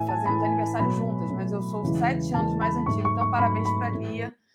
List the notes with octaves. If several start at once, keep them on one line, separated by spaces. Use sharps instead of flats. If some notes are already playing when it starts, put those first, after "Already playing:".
Already playing: A2 E3 A3 E5 G#5
A5
A2 E3 A3 B5
B2 F#3 A3 B5
B2 F#3 A3
E2 C#3 E3 G#3
E2 C#3 E3 G#3 A5
B5
G#2 F#3 A3 C#6
C#6
C#6
G#2 F#3 A3 B5
B5
A2 E3 A3